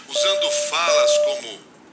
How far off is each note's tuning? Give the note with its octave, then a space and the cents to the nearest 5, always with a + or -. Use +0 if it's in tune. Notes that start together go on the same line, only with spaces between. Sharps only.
D5 +15
D5 +25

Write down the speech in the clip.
Usando falas como